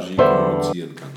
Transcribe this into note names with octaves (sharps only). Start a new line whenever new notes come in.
E2 D3 G3 B3 D4 C5 E5